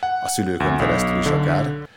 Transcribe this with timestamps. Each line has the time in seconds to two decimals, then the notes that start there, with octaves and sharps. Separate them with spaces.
0.03 F#5
0.60 D2
0.79 B1
1.26 D3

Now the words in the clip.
a szülőkön keresztül is akár.